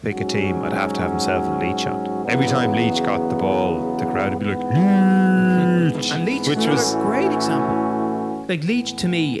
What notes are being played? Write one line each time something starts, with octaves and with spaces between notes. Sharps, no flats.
G#2 F#3 C#4 F#4
E2 C#3 F#3 B3
G#2 E3 B3
A2 E3 A3 C#4 F#4
A2 E3 B3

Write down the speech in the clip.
pick a team, I'd have to have himself and Leach on. Every time Leach got the ball, the crowd would be like Leach, And Leach which is another was great example. Like Leach to me